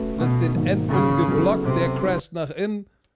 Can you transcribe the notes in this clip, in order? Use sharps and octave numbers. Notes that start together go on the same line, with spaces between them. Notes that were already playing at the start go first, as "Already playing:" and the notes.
Already playing: A3 C#4 F#4 B4
B2
G#2 D#3 F#3 A#3
C#3
F#3 B3 D#4 F#4 A4
C3
G3 C4 D#4